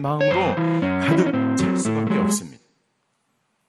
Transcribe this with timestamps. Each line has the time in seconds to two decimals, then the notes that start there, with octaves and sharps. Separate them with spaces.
0.21 C#5
0.31 F#2 C5
0.57 E3
0.82 F#2 C#4
1.08 E3 E4
1.18 D#4
1.26 C#4
1.33 A2 C4
1.59 F#3
1.85 A2 A3
2.07 A3
2.10 F#3 G#3